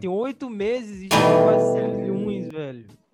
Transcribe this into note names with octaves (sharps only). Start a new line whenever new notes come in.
B2 D#3 E3 G3 A3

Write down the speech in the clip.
Tem oito meses e já tem quase 100 É. milhões, velho.